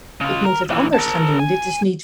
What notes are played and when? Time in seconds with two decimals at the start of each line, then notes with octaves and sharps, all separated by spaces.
0.21 C#3 F4
0.45 A#4
0.70 A#2 E3
0.93 A#4 A5
1.40 G#5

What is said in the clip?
ik moet het anders gaan doen. Dit is niet